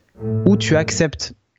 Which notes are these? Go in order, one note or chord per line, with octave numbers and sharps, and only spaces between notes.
A2
F#2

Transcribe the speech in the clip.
où tu acceptes